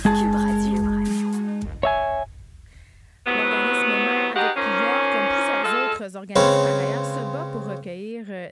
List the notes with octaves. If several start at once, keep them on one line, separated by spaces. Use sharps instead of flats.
G#3 G#4 A5
C#5 E5 G#5
A2 C3 F#3 B3
B2 G#3 D#4 G4 F#5
D#3 F3 A#3 C#4
G#3 F4 A4
C#3 G#3 C4 C#4 B4